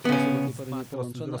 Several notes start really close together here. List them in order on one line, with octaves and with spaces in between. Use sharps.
B3 C#3 C#4